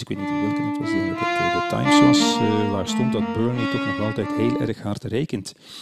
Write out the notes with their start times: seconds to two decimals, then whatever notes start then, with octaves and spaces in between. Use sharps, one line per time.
0.15 D4
0.83 E4
1.17 F4
1.84 D4
2.18 A#3
2.86 A3
3.20 A#3
3.54 C#4
4.21 D4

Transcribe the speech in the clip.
Ik weet niet welke het was. Ik denk dat het de Times was, waar stond dat Burnley toch nog altijd heel erg hard rekent